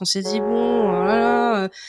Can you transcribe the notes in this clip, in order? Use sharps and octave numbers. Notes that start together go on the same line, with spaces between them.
F#3 G#4